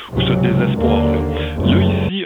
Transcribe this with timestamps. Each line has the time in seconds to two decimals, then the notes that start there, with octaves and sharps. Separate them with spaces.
0.11 C#2 G#2 C3 F#3
0.79 D#2 D3 A#3
1.56 F#1 C#2 G2 A3